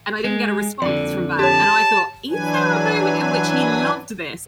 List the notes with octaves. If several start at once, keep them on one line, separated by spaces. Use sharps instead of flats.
G#3
F2 D3 D5
G4 C#5 A5
E3 F#3 D4 B4 G#5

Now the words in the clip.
And I didn't get a response from Van. And I thought, is there a moment in which he loved this?